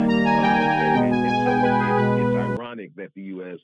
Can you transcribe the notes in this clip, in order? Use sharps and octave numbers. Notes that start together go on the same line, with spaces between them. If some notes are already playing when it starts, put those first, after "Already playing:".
Already playing: D#3 G3 A#3
A#5
G#5
D#3 G3 A#3 G5
G#5
G5
B2 G#3 B3 G5
G#5
G#5
B2 G#3 B3 G5
B4
G#4
B2 G#3 B3 B4